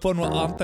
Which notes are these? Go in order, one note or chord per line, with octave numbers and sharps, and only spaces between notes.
D#2 D#3 F#3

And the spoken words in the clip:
på noe annet